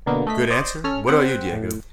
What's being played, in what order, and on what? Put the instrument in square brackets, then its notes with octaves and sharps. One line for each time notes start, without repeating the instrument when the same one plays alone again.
[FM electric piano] B2 D3 A#3 B3
A3 D#5 B6
C5 D5 D#5
C#4 A4 F6
C4 F#5 G5
A2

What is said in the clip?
Good answer. What about you, Diego?